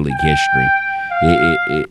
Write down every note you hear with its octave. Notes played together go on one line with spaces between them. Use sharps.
G5
F5